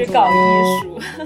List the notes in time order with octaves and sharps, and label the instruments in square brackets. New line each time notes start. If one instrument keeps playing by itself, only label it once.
[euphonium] F#3 [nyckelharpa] B5